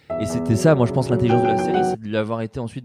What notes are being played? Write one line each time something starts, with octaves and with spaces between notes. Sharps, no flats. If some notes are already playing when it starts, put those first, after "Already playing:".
E2 E5
E2
F#3
F#3
C#3
F#3
F#3 G5
G5
F#3
G5
F#3 F#5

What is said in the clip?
Et c'était ça, moi je pense, l'intelligence de la série, c'est de l'avoir été ensuite,